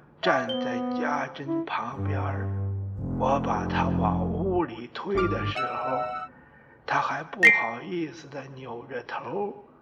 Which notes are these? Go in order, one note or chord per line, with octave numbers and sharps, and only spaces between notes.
E5 F#5 D6
B3 C5 G7
E4
G2
F1
G1 G#2 D6 F6
D#5 F#5 E6
A#6 C7 D7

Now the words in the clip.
站在家珍旁边我把她往屋里推的时候，他还不好意思的扭着头